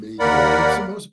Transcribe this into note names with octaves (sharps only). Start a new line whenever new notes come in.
D#2 A#3 A#4 D5 F#5 B5